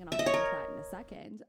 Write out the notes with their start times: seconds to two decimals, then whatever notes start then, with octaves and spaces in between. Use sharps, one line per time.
0.12 E5
0.19 D#5
0.26 C#5
0.34 A#4